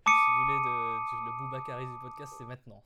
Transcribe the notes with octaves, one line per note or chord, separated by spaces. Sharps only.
A5 D6 D#6 C#7 D#7